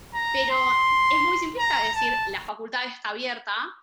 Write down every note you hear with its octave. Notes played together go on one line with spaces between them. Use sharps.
A#5
C6
A#5
A5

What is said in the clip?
Pero es muy simplista decir, la facultad está abierta,